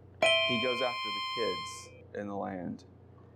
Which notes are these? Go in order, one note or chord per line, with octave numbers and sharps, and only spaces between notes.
E5 C6 D7 D#7 G7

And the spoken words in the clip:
He goes after the kids in the land.